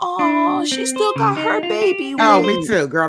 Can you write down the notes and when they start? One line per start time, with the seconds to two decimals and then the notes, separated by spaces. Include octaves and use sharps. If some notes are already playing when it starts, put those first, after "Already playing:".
0.19 D4
0.72 C4
0.96 C5
1.16 C#3
1.37 D#4
1.63 F4
1.82 G4
2.18 D4
2.44 C5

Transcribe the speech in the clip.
oh, she still got her baby. Oh, me too, girl.